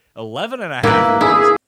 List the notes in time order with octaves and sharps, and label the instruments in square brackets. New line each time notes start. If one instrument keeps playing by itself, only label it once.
[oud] A#3 [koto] E4 B4
[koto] E4 [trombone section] G#4